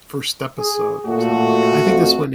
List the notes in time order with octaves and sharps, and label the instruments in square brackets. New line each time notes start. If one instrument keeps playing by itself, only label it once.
[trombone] G#4
[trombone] A#2 [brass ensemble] A3 F#4
[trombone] F2